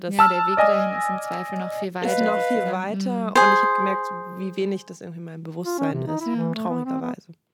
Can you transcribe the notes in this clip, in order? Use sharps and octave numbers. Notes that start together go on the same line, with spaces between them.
A5 E6 F6
D5 D#5 G#5 D#6
B4 D#5 F5
G#4 C5
F4
C#4
C3
D#4
E4
E3
A3
B3
C4
B3